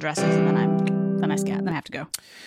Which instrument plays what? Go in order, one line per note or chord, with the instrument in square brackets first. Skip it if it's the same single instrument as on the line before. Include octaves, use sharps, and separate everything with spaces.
[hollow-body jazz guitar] C3 E3 G3